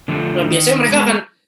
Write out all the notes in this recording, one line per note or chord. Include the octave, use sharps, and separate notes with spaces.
D3 F3 A3 D4
D#3
G#3 B3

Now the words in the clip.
Nah biasanya mereka akan